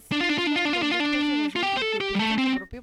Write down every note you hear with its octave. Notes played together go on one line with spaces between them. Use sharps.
D4
F4
D4
F4
D4
F4
D4
F4
D4
F4
D4
F4
G4
C5
A4
G4
G3
A3
C4